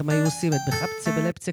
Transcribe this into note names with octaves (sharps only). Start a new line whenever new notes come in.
D4
G#5
G5
A4
A3